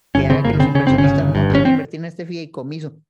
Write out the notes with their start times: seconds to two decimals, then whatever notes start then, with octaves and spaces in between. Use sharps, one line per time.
0.15 G1 C#4
0.30 C#3 C4
0.45 G1 A#3
0.59 C#3 C4
0.75 C#3 C#4
0.87 G1 C4
0.98 C#4
1.04 C#3
1.20 G1
1.35 G2
1.50 G1 C#4
1.65 C4